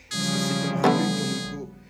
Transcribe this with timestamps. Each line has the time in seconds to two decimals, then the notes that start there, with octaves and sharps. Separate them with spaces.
0.12 C#3 E3 F3 G3 G#4
0.84 D3 A3 B3 G#4